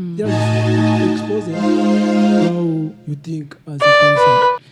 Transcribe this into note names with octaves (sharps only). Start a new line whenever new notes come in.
A2 D#4 F#4 D#5 G#5 A5
G#3 D#4 F4 C5 F5
D5
B4